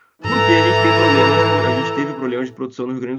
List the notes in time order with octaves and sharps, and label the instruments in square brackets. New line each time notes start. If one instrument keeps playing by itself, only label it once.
[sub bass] G#2 [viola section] E3 [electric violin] A4 A#5